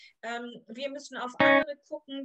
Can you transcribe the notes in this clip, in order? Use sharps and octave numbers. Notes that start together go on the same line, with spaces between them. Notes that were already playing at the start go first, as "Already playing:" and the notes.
C#4 D#4